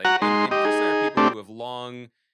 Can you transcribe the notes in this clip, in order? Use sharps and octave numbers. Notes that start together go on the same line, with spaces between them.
F#4 F#5 A#5
G#3 D#4 C6
G4 D#5
D#4 G#4
A3 C4 D4 G4